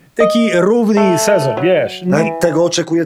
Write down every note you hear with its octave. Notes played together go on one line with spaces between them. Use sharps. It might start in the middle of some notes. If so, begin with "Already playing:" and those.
D#5
A3
F#3
E3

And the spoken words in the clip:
taki równy sezon, wiesz. Nawet Nie, tego oczekuje